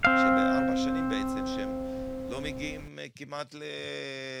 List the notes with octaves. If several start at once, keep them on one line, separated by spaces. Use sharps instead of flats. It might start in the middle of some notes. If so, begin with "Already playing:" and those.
C4 F5